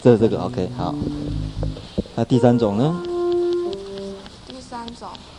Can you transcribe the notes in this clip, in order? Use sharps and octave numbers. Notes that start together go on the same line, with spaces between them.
B2
D3
G#1
G#1
A#4
F4
G3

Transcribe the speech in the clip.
这是这个 OK 好。那第三种呢？第三种。